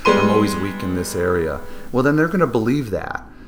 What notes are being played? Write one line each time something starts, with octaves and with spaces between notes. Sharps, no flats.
G3 G#3 B3 C6 D#7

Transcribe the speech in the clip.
I'm always weak in this area. Well, then they're going to believe that.